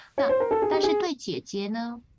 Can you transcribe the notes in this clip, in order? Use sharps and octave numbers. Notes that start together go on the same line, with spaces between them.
C#5
C5
A#4
A4
G#4
G4
G#4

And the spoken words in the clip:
那但是对姐姐呢？